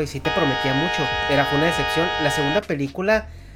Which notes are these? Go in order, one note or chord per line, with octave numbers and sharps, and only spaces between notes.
G#4 A#4 D#5 F#5 G#5 A#5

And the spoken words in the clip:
Y sí te prometía mucho. Era, fue una decepción. La segunda película.